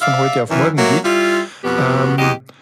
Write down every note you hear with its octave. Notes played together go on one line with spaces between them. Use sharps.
D5 E5 F5
F#2 D#3 E3
F#3 A3 A#3
G3 E4 F4
F2 B2 B3 F#4 G4
E2 F#3 G4 D#5